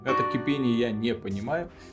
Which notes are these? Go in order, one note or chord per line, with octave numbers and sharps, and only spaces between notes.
D4 D#4 F#4 D5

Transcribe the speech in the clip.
Это кипение я не понимаю,